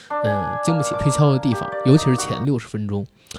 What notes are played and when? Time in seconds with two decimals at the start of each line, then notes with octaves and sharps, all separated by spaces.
0.10 D4
0.26 G#5
0.68 A#3
0.94 D6
1.52 G4
1.72 D5
1.97 D#4
2.18 F#4